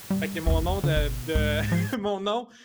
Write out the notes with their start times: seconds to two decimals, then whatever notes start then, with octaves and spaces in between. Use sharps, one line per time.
0.10 G3
0.46 E1 A1 D#2
0.84 C#2 D3
0.96 G1 B2
1.35 C2 G#2
1.72 F3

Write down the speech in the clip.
Fait que mon nom de, de mon nom,